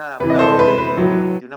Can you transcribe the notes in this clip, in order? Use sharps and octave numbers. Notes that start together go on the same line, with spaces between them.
C3 E3 B4
D#5
A4 C5
B4
B4
A2 F#3